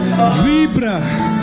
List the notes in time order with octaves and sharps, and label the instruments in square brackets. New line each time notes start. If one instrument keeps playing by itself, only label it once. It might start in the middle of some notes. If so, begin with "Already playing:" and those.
[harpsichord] E4
A#3
E3
B3
F#3